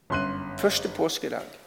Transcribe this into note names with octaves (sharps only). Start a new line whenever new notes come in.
G1 F#2 C6 F#6 D#7